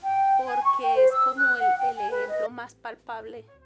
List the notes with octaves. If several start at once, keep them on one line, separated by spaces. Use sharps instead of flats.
G5
G#5
C#6
G5
C5
E6
F#6
F#5
G5
G#5
B4
D#5